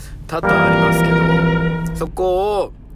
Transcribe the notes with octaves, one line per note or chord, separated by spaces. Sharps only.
F2 E3 F3 G3 A#3 A#4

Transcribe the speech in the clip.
多々ありますけど、そこを